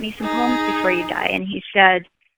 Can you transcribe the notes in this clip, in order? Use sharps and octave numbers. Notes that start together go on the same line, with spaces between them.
D#4 G#4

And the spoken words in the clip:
me some poems before you die?" And he said,